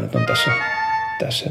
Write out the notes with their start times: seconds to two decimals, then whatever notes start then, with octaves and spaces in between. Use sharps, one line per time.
0.16 D#5
0.27 F5
0.38 A#4
0.49 C#6
0.60 A5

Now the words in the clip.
nyt on tässä, tässä